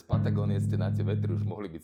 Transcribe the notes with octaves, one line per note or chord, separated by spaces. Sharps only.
G#2 D3 F3